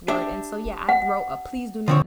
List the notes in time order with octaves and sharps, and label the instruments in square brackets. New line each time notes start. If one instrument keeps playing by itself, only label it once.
[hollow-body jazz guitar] D4 G4 E5
[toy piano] F#5
[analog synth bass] D3 [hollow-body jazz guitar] F3 C4 C#5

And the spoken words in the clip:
word. And so, yeah, I wrote a please do not